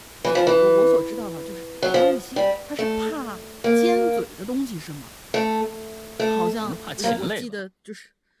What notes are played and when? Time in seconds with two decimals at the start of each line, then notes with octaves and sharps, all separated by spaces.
0.24 E3
0.35 F3
0.47 E3
1.82 F#3
1.94 F3
2.36 G3
2.79 A3
3.64 A#3
5.34 A3
6.20 A3
7.04 A#3